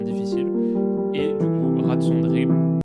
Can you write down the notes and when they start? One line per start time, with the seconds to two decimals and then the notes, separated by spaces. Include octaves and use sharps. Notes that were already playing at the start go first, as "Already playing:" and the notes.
Already playing: G3 A#3
0.11 G3
0.32 F4
0.54 A#3
0.75 G3
0.97 G3
1.18 A4
1.40 E3
1.62 C3
1.84 E3
2.06 E3
2.28 C3
2.49 E3